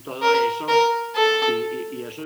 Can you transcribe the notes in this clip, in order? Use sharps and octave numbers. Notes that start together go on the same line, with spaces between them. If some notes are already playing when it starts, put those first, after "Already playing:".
A#4
A#4
A4